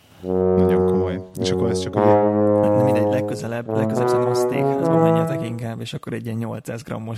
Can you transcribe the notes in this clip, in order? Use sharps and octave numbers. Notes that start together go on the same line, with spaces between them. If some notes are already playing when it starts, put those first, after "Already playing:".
F#2
F#2
G#2
G#2
A2
B2
B2
C#3
E3